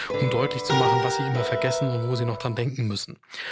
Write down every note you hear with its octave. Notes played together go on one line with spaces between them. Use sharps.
D3 B4
G4 A#4 F#5
B4 E5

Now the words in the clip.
um deutlich zu machen, was sie immer vergessen und wo sie noch dran denken müssen.